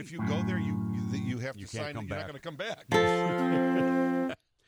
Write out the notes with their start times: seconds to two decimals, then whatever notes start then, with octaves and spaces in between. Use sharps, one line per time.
0.19 F#2 A2
2.92 F3 A4
3.38 C4